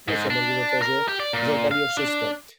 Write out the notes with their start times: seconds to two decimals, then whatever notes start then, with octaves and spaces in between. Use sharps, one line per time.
0.08 G#2
0.30 D4
0.82 A#4
1.08 G4
1.20 D5
1.33 A#2
1.71 F5
1.97 D4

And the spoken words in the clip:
plusem organizatorzy, zadbali o wszystko